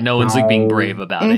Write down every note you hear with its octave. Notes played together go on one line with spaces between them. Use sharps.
A2